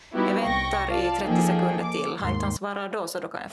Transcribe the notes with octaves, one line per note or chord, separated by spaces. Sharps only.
G3 B3 D#4 E4 F#4 G4
C2 G5 C#6 A#6
F4 D5 F5 A5
F3 A#3 D#4 G#4 A4 G5
D6
D#2 G#2 C6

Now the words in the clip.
Jag väntar i 30 sekunder till, har inte han svarat då så då kan jag